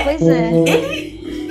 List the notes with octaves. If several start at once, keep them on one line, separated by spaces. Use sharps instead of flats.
E3
E3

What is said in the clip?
Pois é. Ele.